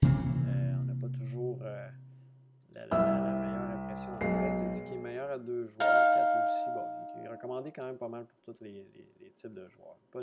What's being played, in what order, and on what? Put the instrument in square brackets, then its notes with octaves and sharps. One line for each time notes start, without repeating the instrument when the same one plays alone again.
[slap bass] C3 E3 A#3 C4
[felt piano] C2 E5 E6
B1 G#3 C7
[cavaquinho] D#4 F5